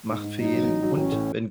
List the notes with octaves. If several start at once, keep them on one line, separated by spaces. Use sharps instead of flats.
G#2
G#2
F#3 D#4
F#3
A1
F#3
A1 C#4
A2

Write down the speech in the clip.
macht für jeden und wenn